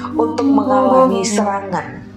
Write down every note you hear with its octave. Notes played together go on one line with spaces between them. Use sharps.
D#4
C#4
C4
A#3
C4
A#3
G#3